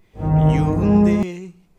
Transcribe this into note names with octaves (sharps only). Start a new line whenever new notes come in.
G1 C2 D#3
G#3